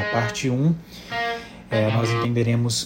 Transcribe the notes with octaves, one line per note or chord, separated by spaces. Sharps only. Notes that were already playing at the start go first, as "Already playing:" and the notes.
Already playing: G#3
A#3
G#3
C3
A#2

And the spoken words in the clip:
a parte 1 é, nós entenderemos